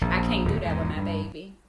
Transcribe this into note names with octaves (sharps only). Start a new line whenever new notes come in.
A#1
D#1 F2
E2 G#2
G2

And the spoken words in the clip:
I can't do that with my baby.